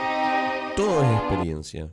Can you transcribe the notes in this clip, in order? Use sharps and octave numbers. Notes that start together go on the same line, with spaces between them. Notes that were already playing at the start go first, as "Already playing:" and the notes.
Already playing: C4 D#4 G4 D#5
B3 D4 F4 G#4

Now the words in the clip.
todo es experiencia.